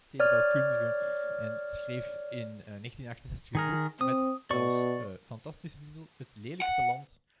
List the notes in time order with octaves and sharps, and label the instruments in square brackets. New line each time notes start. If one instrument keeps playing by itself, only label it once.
[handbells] C#5 D5 F6
[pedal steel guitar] D#3 G#4 A#4
[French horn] C4 [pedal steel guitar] D#6
[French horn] B2 [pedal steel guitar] D5 C#6
[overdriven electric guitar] F#5